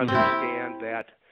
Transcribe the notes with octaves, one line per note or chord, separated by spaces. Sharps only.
C4
E4
G4